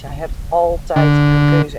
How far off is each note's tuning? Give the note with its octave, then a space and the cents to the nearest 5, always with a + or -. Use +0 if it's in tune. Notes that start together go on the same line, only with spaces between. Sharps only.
D3 -10